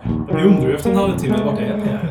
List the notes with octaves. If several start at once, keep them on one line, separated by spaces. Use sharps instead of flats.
A#1 D#2
D#3 F#3
A#3
D#1 F2
G#3 A3